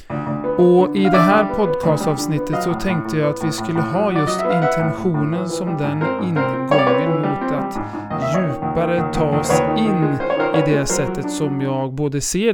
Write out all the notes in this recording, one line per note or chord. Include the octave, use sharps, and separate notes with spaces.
D2
D2
B3
B3
D3
D3
F5
D3 D5 E5
G3
B3
B3
D2
G3
D3
B3
F#3 D#5 F5
A2
A2
A2
B3
A2
A2
A2
F#3
F#3
D5
F#3 D#5
E5
B3
F5
B3 E5 F#5
A2
A2
A2
E3
E3
G3
G#2
C4 A#4 C5
G#2
C4 A#4 C5
C4
G3 C#5
D5
C4 B4 C#5
E3
G3
C4
G3
G#2
G#2
D#2 D#5
E5
C#4
C#5 D#5
D#3
D#2
D#3
D#2
D#2
D#2
C5
D#2 B4 C#5
D#3
D#3
G#3
C#4 C5
C#5
D#3 A#4 C5
C#4 B4 C#5
G#3
F#3 A#4 C5
F#3
D4
F#3
D4